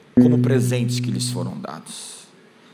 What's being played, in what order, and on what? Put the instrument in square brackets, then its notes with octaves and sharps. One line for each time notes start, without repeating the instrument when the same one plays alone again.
[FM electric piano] B2